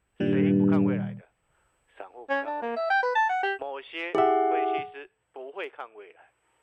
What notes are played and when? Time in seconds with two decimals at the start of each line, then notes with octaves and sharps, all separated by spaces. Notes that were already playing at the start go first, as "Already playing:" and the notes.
0.20 G2 A#2 D#3 G3
2.30 C#4
2.46 D4
2.62 A#3
2.76 E5
2.90 G5
3.02 B4
3.15 A5
3.29 F#5
3.43 G4
4.15 E4 G4 G#4 E5 F#5